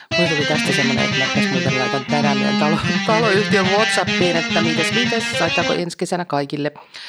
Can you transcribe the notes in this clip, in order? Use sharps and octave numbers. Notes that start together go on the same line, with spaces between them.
E4
C#4
C4
A#3
F3
G3
A#3
G#3
G3
C4
G#3
G3
F3
G#3
A#3
G#3
F3
G3
E3
F3
F3
G3
G#3
G3
G#3
C4
A#3
G#3
A#3
G#3
G3
A#3
A#3
C4
C#4
C4